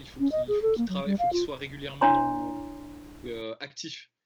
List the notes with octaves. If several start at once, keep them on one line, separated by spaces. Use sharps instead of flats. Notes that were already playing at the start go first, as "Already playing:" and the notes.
C#4
D#5
G#4
A4
A#3
F#3
G3
F5
F4
D4 E4 C#5 A#5 C6